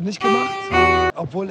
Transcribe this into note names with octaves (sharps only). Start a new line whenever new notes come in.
G4
E2 F#4